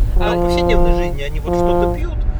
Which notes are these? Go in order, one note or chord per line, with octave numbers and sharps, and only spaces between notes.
F3
F3